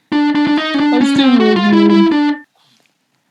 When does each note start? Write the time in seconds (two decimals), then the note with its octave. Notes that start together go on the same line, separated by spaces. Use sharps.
0.12 D4
0.35 D4
0.47 D4
0.57 D#4
0.74 C#4
0.80 D4
1.01 C#4
1.16 C#4
1.23 C4
1.40 F#4
1.56 F4
1.73 E4
1.90 E4
2.12 D4